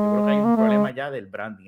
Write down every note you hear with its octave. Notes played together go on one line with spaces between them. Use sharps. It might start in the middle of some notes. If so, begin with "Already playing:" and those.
Already playing: G#3
A#3
A3
G#3